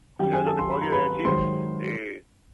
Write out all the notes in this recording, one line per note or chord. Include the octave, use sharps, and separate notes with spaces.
F#2 D#3 F#3 G4 G5
G#4 G#5
A4 A5
C6
B5
A#5
B4 B5
G#2 D#3 F#3 C5 C6